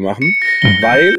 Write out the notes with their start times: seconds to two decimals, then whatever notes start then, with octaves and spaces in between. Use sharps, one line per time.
0.22 C#7
0.42 A#6
0.62 G7
0.82 G6